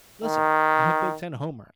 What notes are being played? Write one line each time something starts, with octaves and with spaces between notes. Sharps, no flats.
D#3